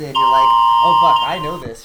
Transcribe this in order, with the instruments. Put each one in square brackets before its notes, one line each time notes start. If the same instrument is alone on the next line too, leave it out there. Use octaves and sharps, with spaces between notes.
[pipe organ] A#5 C6